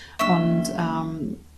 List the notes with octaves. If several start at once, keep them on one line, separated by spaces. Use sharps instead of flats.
F#1 A#3 D4 E5 C#6 E6 G7